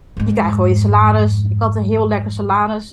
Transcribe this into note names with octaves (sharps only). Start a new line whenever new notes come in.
F2 G#2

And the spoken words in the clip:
je krijgt gewoon je salaris. Ik had een heel lekker salaris.